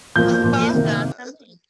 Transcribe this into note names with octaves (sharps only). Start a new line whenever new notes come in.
A#2 F3 A#3 G6
A#2 F3 A#3
C3 D#3 A#3